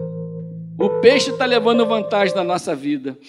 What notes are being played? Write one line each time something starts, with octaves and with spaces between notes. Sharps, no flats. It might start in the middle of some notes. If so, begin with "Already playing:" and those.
Already playing: A2 E3 A#4 C5
A4 B4
A#4 C5
B4 C#5
C5 D5
C5 D5